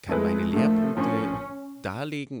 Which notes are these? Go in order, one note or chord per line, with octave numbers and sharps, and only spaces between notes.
G#3 A3 C4 E4 G#4 B4
A2 F3 A3 A#3 D4
A2 F3 A#3 C#4 D4